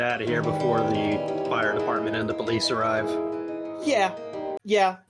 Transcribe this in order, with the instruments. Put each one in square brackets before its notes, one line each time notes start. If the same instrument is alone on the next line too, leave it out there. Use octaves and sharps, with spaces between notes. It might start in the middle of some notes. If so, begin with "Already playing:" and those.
[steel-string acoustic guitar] C#4
[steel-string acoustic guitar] G#2 [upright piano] D#3
[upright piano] E3 [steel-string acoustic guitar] G3
[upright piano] E3 [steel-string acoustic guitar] G3
[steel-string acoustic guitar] G#2 [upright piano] B3 D#4
[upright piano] B3 D#4 [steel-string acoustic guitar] C#4
[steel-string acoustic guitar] G3
[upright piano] E4
[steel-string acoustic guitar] C#4 [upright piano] D#4 G4
[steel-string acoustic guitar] G#2
[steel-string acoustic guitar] A#3 [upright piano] E4 G#4
[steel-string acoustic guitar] E3
D#4
G#2
A#3
E3
D#4
G#2
[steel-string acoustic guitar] A#3 [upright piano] E4 G#4
[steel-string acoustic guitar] G#2
E3
D#4
G#2
G#2
D#4
A#3
[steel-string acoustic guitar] G3 [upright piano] D#4 G4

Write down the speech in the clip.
out of here before the fire department and the police arrive. Yeah, yeah.